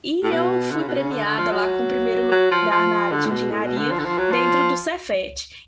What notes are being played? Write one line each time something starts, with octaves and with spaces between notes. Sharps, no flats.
A2
B2
D3
C#3
B2
C#3
D3
D3
F3
F#3
F#3
F3
F3
D3
A2
B2
A2
B2
D3
F3
D3
F3
F#3
F3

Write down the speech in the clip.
E eu fui premiada lá com o primeiro lugar na área de engenharia dentro do Cefet